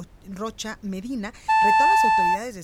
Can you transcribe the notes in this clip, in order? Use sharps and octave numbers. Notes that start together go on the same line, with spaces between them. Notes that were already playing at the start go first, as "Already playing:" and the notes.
A5